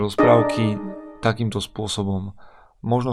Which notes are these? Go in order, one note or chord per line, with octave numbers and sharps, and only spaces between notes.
D4 D#4 G#4 D5 D#5